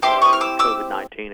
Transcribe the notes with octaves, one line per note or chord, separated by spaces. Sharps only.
C4 E4 G4 C6 D6
C#6 D#6
F6
D6 E6
D6 E6